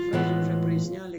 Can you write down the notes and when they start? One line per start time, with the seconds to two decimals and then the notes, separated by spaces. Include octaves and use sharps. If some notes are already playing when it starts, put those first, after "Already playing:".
Already playing: F4
0.13 A2 E3 G#3 B3